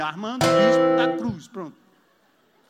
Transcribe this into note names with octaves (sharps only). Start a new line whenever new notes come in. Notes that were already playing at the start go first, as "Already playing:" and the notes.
E3 C4